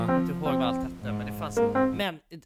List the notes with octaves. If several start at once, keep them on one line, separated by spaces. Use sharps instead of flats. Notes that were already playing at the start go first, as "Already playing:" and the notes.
Already playing: F3
C4
C4
G#2
G#2 A#3
C4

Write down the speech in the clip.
jag kommer inte ihåg vad allt hette, men det fanns... Men